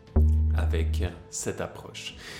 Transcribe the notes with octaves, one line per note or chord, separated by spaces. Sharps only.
D#2